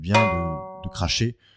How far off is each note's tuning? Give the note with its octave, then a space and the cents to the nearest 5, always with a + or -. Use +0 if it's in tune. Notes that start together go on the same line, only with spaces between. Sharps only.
F#3 +30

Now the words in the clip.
bien de, de cracher